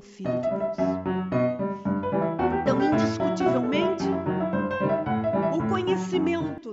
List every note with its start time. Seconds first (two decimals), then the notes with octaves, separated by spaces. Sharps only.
0.25 B2 D#5
0.43 E5
0.51 G3
0.60 E5
0.78 F#2 E5
1.06 F#3
1.32 B2 D#5
1.59 G3
1.85 G2
2.03 B4
2.12 E3 G3
2.21 E4
2.39 E2 F#4
2.52 G4
2.66 B2 G3 A4
2.80 G4
2.92 A2 E4
3.20 F#3 E4
3.40 F#4
3.46 B2 E4
3.63 A4
3.73 G3
3.82 E4
4.00 F#2 G4
4.12 E4
4.26 D#3 F#3
4.40 E4
4.53 G2 C5
4.71 C5
4.80 D#3 G3
4.89 E5
5.06 A2 F#5
5.24 E5
5.33 E3 G3
5.42 E5
5.59 A2
5.87 F#3
6.13 F#2
6.40 D#3